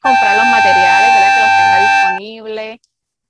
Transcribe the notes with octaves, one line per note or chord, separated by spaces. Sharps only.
G5 A5